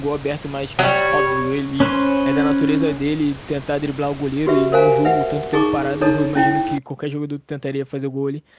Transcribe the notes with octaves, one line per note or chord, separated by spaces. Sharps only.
F#3 G3 C#5
C#4 B4 C5 B5 C6
F#4 G4 B4 E5
A#4 C5 F5 G#5 A#5
B4 E5 F#5
D#4 G#4 A#5 C#6 D6
D#4 A4 C#5 A#5
C#4 E4 G5